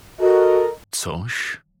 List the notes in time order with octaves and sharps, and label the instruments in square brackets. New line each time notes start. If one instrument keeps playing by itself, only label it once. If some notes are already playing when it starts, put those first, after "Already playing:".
[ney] F#4 [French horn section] A4 A#4 D#5